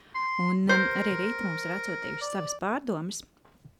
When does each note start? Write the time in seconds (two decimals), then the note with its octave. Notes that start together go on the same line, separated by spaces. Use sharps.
0.15 C6
0.69 A#4 C5
2.21 D5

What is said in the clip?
Un um, arī rīta mums ir atsūtījuši savas pārdomas,